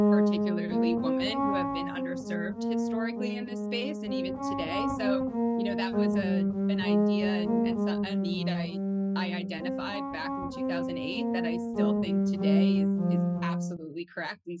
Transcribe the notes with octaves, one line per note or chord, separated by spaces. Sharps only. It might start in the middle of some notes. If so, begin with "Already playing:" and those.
Already playing: G#3
A#3
C4
C#4
C4
G#3
A#3
G#3
G#3
C4
C#4
C#4
C4
A#3
G#3
G3
G3
G#3
A#3
G#3
G3
F3
G3
C4
C#4
C#4
C4
A#3
G#3
G3
G3
F3